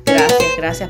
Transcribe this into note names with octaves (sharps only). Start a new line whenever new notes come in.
C#4
A#4
B3
C5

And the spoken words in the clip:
gracias, gracias